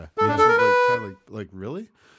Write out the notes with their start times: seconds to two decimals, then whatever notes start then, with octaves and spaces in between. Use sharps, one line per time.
0.18 A4
0.28 D4
0.38 A4
0.48 A#4
0.58 B4